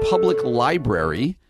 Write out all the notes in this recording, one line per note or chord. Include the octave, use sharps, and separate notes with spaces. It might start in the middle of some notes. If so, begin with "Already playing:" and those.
Already playing: D3 G3 A3 A4
B2 F#3 A3
B2 F#3 A3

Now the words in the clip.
Public Library,